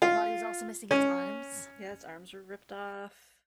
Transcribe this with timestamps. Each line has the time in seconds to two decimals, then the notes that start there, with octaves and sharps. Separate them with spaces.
0.02 F4
0.91 C#4